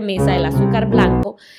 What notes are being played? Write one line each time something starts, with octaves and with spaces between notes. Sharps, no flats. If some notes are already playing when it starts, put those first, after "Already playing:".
C#2 C#3
C2 C3
B1 B2